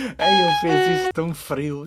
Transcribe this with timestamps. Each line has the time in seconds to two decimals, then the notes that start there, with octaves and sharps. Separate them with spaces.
0.21 G#5
0.69 F#4